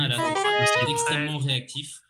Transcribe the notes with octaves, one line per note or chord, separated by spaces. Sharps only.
E4 D#5
D#4
G4
G#4
D#5
B4
A#4